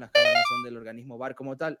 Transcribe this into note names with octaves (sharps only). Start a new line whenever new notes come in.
D5
D#5
F5
D6